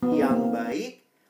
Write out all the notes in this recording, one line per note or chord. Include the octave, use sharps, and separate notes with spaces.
B3
D#4
C4
A#3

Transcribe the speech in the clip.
Yang baik,